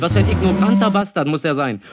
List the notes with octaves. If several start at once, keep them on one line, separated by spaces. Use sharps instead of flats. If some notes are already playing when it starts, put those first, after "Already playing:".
G#2
E2
E2
F#3
G3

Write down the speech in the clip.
Was für ein ignoranter Bastard muss er sein?